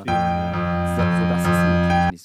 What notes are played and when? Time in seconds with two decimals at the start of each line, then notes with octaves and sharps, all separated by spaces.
0.08 F2 G5
0.54 F2
0.99 F2
1.45 F2
1.90 G5